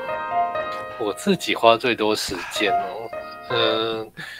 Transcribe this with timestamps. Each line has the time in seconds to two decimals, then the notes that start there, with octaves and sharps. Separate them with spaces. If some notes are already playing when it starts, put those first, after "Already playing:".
Already playing: A#4 C5
0.08 D#5
0.31 F5
0.55 D#5
2.56 D#5
2.66 F5
3.13 D#5
3.50 C5
3.60 D5